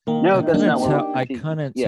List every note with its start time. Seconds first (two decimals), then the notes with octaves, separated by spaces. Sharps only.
0.07 D#3 A#3
0.43 D#4
0.54 A#3 D4
0.77 G4